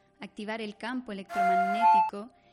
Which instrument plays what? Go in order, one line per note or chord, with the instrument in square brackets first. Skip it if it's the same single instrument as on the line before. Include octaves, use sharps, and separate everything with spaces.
[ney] F5
[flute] A5